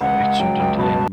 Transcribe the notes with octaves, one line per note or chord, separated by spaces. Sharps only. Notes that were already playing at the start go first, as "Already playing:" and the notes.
C#2 F#5
C#2
F#3 G5
C#2
B2 A5 B5